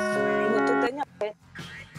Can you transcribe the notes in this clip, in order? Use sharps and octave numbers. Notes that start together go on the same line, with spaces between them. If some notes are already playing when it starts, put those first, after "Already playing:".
Already playing: G#3 F#4
C#3
C#4